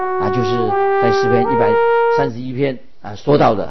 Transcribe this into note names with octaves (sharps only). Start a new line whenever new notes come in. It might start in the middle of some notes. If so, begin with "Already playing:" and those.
Already playing: F#4
G4
A#4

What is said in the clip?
啊，就是在诗篇一百三十一篇啊说到的。